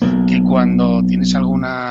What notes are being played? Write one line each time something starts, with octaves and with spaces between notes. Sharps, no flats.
B1 A#3